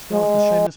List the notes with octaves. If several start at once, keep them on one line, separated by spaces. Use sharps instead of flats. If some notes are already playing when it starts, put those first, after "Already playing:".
G#3